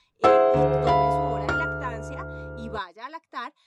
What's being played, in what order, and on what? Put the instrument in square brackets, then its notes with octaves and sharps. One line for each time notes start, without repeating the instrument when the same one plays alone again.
[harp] E4 G#4 [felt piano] C5 F#5 E6
[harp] D2
[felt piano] F5 B5
F6